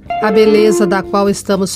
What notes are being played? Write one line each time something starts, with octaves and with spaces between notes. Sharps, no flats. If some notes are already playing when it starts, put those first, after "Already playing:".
F5
A4
A4
D4
F4